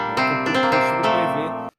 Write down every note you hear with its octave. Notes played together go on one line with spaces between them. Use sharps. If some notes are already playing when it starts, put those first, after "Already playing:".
Already playing: A#2 G3 D4
C3 C4
D4
C4
A#3
C3 C4
A#2 F3 A3